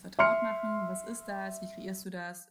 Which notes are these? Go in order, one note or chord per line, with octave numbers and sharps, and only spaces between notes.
E5 C6 F6 C#7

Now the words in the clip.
vertraut machen. Was ist das? Wie kreierst du das?